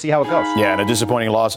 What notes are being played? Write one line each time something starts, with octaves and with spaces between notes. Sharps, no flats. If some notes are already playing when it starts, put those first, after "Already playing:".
D#4 G#4 F5 B5